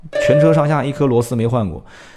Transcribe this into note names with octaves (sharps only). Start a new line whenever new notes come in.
C#5 D5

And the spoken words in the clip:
全车上下一颗螺丝没换过。